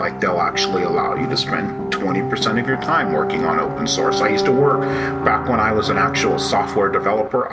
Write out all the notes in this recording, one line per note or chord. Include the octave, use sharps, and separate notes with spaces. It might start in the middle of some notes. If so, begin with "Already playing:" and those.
Already playing: C2
C2
G3
C2
C3
C3
C2
C3
C2
C2
G3
C2
C#3
G3
G3
C#3
E2
E2
E2
C#3
G3
G3
G3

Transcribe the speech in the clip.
Like they'll actually allow you to spend 20% of your time working on open source. I used to work back when I was an actual software developer.